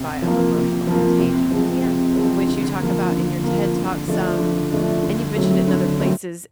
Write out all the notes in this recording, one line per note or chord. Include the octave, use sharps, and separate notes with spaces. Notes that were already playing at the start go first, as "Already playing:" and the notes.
Already playing: C3
F3 A#3
C3
F3 A#3
C3
F3 G#3 C4
C3
F3 G#3 C4
D3
F3 A#3
D3
F3 A#3
D3
F3 A3 D4
D3
F3 A3 D4
D3
F#3 A3 C4
D3
F#3 A3 C4